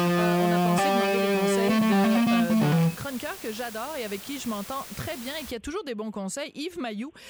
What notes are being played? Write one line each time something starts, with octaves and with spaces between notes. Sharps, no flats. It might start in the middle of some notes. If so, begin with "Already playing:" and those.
Already playing: F3
G3
A3
A3
G3
A3
A#3
A#3
A3
D3
E3